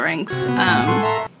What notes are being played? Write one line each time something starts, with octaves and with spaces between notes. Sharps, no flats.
C3 F#4 G#6
B3
A2 F#5 G#5 C#6
A4 C6
E5 A#5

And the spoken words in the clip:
ranks. Um,